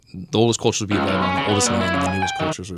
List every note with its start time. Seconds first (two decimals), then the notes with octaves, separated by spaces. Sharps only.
0.92 C#2
1.08 B1
1.22 C#4
1.38 C#3
1.49 B3
1.66 A#2
1.81 E4
1.94 C#3
2.06 G#5
2.23 G5
2.40 D#3